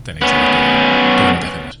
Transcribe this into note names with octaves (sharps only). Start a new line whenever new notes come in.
B3 C#4